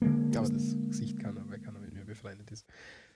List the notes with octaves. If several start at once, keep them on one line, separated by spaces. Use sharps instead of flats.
D3 G#3 A#3